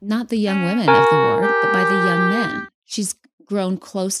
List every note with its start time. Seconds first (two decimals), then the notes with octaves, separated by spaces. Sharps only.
0.47 C#4
0.88 F#4 A#4 G#5
1.43 G4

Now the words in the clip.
not the young women of the ward but by the young men she's grown close